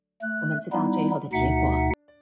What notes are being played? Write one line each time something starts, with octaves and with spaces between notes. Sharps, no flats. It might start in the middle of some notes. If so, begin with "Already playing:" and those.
A3 F#6
G3 B3 D#4 E4
D2 B2 D#4 E5 F#5